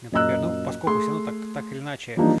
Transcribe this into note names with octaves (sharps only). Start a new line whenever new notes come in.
F#2 A#2 D#5 A#5 E6 F#6
A3 G#4 C6
E3 F3 G3 A#3 D4 D#4